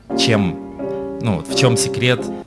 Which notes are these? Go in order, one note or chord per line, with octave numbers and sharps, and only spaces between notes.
C#3 G3 A#3 C#4 F4
C#3 G3 C#4
C3 G3 C#4 F4
F3 G#3 C4 F4